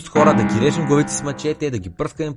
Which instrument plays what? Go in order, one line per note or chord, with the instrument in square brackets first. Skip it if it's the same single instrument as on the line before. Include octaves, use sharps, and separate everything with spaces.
[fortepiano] C2 G#2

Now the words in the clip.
с хора, да ги режем главите с мъчете, да ги пръскаме